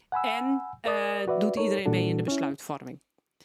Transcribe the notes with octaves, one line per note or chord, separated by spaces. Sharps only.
F#5 G#5 B5 E6
A#4 D5 D#6 A6
F#4 B4 D5 E5
D#4 A4 A#4 C#5
A#2 E3 G3 D4 F#4 A4
C#4 E4